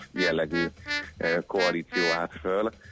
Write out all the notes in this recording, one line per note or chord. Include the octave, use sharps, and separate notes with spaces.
D4
C#4
D4
B3
A#3
B3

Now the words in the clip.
jellegű eh, koalíció állt föl,